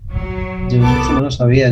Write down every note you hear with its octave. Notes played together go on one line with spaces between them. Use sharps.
F#3
C2 B3 A4 D6